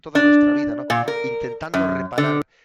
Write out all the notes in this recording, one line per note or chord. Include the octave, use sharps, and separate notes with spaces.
D4
A#2
A#4
F#2
D3